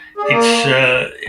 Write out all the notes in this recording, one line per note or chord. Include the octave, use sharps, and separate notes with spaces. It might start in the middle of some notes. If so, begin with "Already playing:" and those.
G#4
D5
A#3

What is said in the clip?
It's uh,